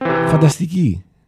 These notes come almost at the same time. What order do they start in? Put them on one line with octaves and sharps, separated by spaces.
C4 E3 C3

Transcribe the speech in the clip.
φανταστική